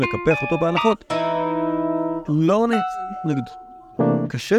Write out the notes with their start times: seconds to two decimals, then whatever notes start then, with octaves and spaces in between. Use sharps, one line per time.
0.03 F4
0.31 D5 G#5
0.77 E4 A#5 D6 D#6
1.10 E3 D#4 E4
2.73 F#5 E6
3.99 C3 E3 A3 A#3 D4